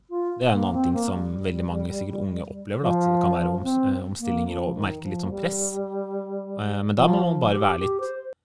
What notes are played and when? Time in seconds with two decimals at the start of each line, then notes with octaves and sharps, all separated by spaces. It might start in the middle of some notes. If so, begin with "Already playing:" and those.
0.10 F4
0.52 A#3
0.73 C4
0.93 A#3
1.14 G3
2.81 F3
3.63 C4
4.19 A#3
4.47 F3
4.74 D#3
5.03 F3
5.25 A#3
5.30 G3
6.97 F3
7.24 F3
7.51 G4
7.79 G4
8.00 C5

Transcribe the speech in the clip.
Det er en annen ting som veldig mange sikkert unge opplever, da, at det kan være oms, eh, omstillinger og merke litt sånn press. Eh, men da må man bare være litt